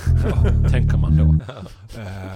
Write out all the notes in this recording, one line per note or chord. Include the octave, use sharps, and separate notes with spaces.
E1
D1
D#2